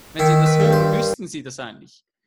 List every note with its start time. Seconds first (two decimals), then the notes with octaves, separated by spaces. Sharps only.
0.19 D#3 E4
0.46 B4
0.60 G2
0.73 C5